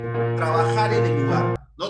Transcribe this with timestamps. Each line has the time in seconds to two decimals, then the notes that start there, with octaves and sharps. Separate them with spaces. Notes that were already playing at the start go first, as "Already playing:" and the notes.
Already playing: A#2
0.14 A#2
0.53 A#2
0.92 A#2
1.30 F3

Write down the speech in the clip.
trabajar en el lugar, ¿no?